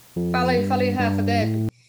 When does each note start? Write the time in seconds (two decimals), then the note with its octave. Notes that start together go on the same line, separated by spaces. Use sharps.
0.16 F2
0.57 G2
0.99 G2
1.42 A2